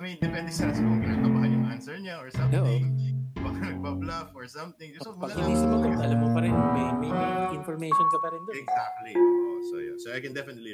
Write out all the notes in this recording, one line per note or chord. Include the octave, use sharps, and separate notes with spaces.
E3
A#1 A2 G#3 D4
A#2 A3
D1 F2 A2 C#3
C3 A3 C4
C3 A3
F#1 C#4
D#2
A#2
E2 B2
F#3
C#6
F#5
F4